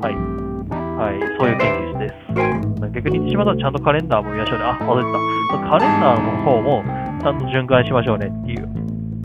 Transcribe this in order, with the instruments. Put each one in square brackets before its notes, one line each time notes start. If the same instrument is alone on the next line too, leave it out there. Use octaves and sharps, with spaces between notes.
[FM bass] A#1
[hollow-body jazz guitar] G#4
C2 D5 D#5
B4 C5 D5 E5
F#4 A#4 C5 G5 G#5
G#2 C#3
[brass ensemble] D2 [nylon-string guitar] F#4
[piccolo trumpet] D#4
C#6
[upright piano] G#2 G#4 A5